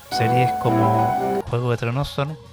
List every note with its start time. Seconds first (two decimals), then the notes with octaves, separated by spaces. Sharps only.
0.12 G2 E3 A3 F#5
0.64 G3 C4 E4 F#5
0.81 G5
0.99 F#5
1.16 C3 G3 F#5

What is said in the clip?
Series como Juego de Tronos son